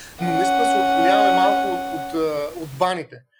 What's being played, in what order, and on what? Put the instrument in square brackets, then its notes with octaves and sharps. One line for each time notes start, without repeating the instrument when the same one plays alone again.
[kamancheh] C#4 F#5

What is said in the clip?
но наистина се отклоняваме малко от, от, от баните.